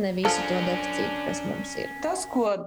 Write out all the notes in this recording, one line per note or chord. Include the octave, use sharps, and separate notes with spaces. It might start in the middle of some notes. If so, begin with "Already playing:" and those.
F3 C#4 D4 A4 A#4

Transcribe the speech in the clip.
ne visu to deficītu, kas mums ir. Tas, ko